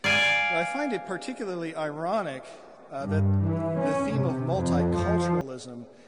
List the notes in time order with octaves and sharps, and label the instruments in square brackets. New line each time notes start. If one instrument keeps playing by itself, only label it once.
[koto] D5 F5 G#5
[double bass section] G2
E3
C#4
C3
F2
F3